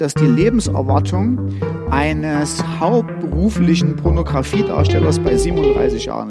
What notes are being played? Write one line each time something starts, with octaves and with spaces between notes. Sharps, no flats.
D#3 A#4
G#1
G2
G2
G2
G2
E3 A#4
D#2
D#2
E3
E3
E3
F3
D2
F3
D3
D2
D3
C#3 G4
F#2
F4
E3
G#1 G4
G#1
G4
G#4
G#1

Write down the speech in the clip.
dass die Lebenserwartung eines hauptberuflichen Pornografiedarstellers bei 37 Jahren